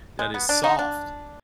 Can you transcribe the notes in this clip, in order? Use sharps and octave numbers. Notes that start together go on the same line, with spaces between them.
G#3
B3
D4
D#4
D4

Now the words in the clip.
that is soft,